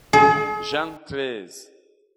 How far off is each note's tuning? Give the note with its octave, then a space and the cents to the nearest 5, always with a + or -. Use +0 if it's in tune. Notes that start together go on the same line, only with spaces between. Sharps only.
G#4 +40